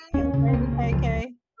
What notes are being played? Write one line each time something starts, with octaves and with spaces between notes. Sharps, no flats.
D#2 C#4
C#3
C4
C#2 A#3
C#3
F#3
C#2 F3